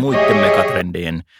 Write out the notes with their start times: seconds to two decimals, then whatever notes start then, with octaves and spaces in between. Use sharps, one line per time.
0.10 G4 G#4 C#5 D#5 E5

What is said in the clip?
muiden megatrendien